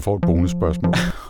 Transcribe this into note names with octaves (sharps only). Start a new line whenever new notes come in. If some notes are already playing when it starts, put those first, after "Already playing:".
F3
F3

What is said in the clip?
får et bonusspørgsmål.